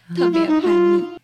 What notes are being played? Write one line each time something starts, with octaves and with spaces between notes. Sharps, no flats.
F4
E4
D#4
F#4
F4